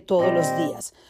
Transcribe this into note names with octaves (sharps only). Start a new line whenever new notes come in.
A#2 G3 C4 D#5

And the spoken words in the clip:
todos los días.